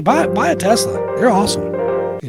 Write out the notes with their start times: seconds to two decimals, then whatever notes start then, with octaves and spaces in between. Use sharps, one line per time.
0.09 G2 F3 G4 C5
0.66 G4 C5
0.94 A#4 D5
1.08 G4 C5
1.22 G2 F3 G4
1.35 A#4
1.46 D4 G4
1.73 C5
1.78 F4 A#4
1.88 G4 C5
1.98 A#4 D5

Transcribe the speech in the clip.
buy buy a Tesla. They're awesome. You